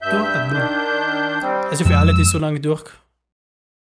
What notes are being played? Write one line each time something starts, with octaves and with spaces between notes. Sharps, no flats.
G2 E5 G6
D#3 D4 G6
G3 C4
F2 F3 G#3 E6